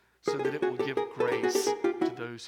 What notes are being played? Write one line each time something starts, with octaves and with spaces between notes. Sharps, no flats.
G#4 A#4
G#4
G4 A4
F#4 G#4
G4 A4
G#4 A#4
A4 B4
A#4
G4 A4
F#4 G#4
G4 A4
G#4 A#4
F4 G4
E4 F#4